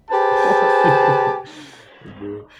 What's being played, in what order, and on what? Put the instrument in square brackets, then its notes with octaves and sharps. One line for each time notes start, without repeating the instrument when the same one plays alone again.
[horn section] G4 G#4 B4 C5 G#5 A5